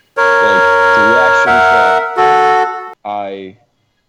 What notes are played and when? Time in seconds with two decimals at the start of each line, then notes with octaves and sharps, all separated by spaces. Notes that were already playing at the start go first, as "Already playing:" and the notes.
0.17 A#4 C#5
1.47 A#4 E5 F#5
2.17 F#4 A4